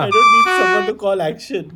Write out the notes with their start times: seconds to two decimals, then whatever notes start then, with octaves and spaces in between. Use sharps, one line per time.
0.12 D6
0.46 F#4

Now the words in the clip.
I don't need someone to call action.